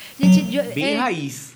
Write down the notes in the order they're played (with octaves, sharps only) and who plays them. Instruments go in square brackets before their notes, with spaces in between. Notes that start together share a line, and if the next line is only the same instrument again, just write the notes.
[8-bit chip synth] F#3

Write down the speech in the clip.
gente. eu- Bem é- raiz.